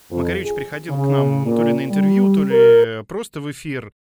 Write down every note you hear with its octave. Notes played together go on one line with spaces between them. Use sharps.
F2
G#4
C#3
A#2
G3
A#4